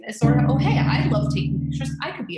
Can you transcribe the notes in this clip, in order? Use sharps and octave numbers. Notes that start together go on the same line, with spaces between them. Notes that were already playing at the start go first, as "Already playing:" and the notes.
D#2 C#3 G#3 D4